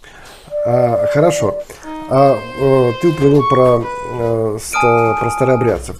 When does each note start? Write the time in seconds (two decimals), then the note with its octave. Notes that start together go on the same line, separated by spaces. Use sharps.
0.51 D5
1.84 D#4
2.16 C5
3.38 C#6
3.83 B4
4.72 G#5 A5 D#6 F6 D7 D#7